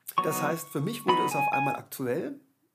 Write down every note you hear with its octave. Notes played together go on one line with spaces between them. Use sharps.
F#3 B3 D#4 C#6
F#3 B3 D#4 B5
G#5
G#5